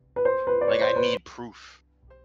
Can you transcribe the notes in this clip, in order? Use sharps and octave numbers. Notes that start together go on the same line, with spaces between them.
B4
C5
B4
D5
C#5
C5
B4